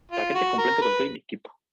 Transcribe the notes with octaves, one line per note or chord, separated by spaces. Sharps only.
F4
F#4
A#4
B4